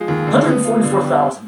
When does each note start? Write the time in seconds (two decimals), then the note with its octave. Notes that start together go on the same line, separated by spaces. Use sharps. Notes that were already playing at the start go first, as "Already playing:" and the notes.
Already playing: F3 G#3
0.08 D#2
0.27 D3
0.46 B3
0.64 F4
0.83 D3
1.02 G3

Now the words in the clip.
144,000.